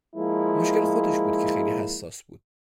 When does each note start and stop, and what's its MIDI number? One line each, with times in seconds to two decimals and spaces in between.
0.16 2.05 53
0.16 2.05 56
0.16 2.05 58
0.16 2.05 64